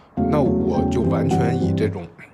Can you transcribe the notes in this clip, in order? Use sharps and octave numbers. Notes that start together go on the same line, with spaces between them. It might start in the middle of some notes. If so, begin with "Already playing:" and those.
E2 C#3 F#3 A3 F5
E2 C#3 F#3 A3
E2 C#3 F#3 A3 G5
G2 E3 G3 C4
G2 E3 G3 C4 F#5
G2 E3 G3 C4